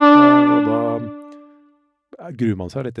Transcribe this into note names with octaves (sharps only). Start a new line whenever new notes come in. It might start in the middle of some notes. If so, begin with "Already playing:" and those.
Already playing: D4